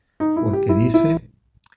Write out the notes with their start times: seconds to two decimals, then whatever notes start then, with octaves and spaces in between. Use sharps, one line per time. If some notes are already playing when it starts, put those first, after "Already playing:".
0.20 D#4
0.36 E4
0.53 G4
0.69 E4
0.94 E4